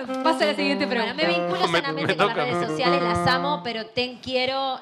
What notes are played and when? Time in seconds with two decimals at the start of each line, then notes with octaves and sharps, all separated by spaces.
0.08 C4
0.24 C4
0.41 G#3
0.57 G3
1.21 F3
1.87 D#3
2.51 F3
2.67 D#3
2.85 F3
3.00 F3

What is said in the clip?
Paso a la siguiente pregunta. Bueno, me vinculo Me- sanamente me con las redes sociales, las amo, pero ten, quiero.